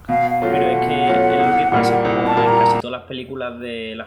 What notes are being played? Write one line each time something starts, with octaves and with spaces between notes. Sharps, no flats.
B2 F5
F5
F#3 A3 C#4 F4
F#5
B2
F#3 A3 C#4 F4
C2
A#2 G3 A#3
C2
A5
A#2 G3 A#3
A#5